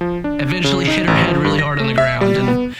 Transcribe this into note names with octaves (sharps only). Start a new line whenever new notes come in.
F3
D4
C#3
D#4
A1
F3
G2
A#6
A3
E5
G3
B3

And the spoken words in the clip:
eventually hit her head really hard on the ground. And,